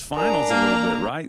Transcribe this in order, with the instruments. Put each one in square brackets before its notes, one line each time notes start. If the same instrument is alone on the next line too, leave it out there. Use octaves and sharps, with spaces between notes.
[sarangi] D4 [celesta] A#4 G#5 [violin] A#5
[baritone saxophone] A#3